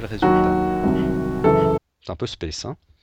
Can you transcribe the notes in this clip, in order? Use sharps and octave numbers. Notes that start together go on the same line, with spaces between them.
D#2 D#3 F#3 F#4
C2 C3 D#3 F#3
F#2 C#3 E3 A4